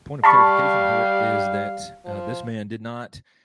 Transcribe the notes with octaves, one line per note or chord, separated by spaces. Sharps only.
G3 F5 A5 B5 C#6
F3